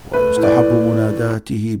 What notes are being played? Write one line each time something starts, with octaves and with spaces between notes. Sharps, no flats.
A3 B4
A2
D5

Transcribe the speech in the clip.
ويستحب مناداته